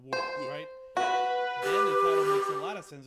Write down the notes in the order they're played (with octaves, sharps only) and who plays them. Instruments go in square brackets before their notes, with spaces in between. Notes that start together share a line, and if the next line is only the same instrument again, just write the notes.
[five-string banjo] C5
[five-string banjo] F#4 [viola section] B4
[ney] G4